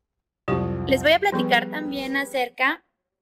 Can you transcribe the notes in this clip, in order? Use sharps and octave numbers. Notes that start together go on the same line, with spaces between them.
C2 F2 F#3 G4 C#6
F3 G3 B3 G#4 B4 C#6